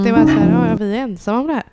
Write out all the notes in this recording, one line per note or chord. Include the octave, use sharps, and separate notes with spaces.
C#3 D#4
F3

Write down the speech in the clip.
att det var så här, ja, vi är ensamma om det här.